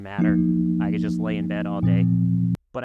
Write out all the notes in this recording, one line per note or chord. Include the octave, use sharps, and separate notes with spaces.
F3 A#3 D#4
A#2 F3 C4